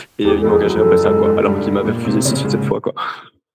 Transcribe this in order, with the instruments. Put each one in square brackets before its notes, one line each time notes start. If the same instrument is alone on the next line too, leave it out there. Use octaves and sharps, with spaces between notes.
[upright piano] E2 E3 [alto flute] G4
[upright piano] F2 F3 [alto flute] A4
[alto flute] G#4
[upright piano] F#2 F#3
[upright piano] F3 [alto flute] A4
[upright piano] F#2 F#3
G#2 G#3
G#2 G#3
G2 G3
A#2 A#3
C3 C4
C#3 C#4
G#2 G#3